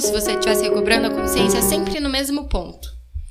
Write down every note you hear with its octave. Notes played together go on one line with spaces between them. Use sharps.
G#3
F#4
G#3
G#3
C#4
F#4
G3
G3